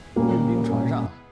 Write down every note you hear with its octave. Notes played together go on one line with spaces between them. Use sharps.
A#2 G3 A#3 C#4
A#2 G3 A#3 C#4